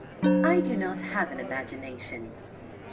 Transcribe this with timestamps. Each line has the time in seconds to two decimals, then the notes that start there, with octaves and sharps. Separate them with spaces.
0.23 F#3 D4 C5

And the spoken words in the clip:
I do not have an imagination.